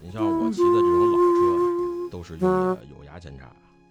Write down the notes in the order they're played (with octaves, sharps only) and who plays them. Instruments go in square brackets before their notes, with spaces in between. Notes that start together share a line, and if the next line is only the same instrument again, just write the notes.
[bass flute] E4
F4
F#3